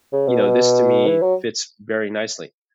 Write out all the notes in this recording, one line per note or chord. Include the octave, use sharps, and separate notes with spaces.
C#3
B2
E3
F#3